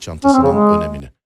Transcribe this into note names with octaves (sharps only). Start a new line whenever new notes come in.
C#4
C4
C#3
G#3